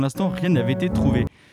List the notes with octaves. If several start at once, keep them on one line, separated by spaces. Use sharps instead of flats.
F#3
A2 F#3
G1 D2 A2 E3 A3 C#4